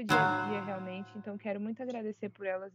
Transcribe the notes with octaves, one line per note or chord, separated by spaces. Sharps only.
A2 F#3 C5 F5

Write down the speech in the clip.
o dia a dia realmente, então quero muito agradecer por elas